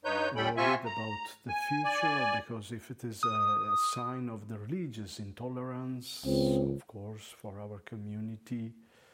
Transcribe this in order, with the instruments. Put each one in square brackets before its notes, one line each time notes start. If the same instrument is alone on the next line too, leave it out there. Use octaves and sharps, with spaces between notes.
[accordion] G2 D#4 B4 C#5 G6
D#2 G3 C#4 A4 G5 B5
C3 C4 F4 E5 G#5 C#6
A#5
G#5
D5 G#5
[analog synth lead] D#6
[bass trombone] C#2 [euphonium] C4